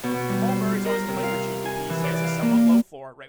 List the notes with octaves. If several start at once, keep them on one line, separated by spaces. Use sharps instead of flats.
B2
G3
C5
F4
A#4
C3
F5
G#5
E3
D5
F5
A#3